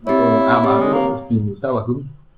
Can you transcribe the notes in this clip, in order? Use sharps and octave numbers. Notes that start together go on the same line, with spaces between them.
C4 E4 G4 C#5
G3 C4 G4 C#5
G#3
A#3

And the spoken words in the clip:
Iku amanu kok terus di Musa wa hum